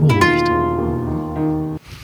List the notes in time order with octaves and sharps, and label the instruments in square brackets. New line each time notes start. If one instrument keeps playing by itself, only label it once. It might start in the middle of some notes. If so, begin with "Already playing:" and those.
Already playing: [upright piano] E1 A#3
[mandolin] E4
[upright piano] D#3 [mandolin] F4
[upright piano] E1
D#2
D#3
D#3